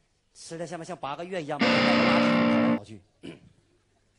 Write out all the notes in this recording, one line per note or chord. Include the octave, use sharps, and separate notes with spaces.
A#3 D4 B4 C5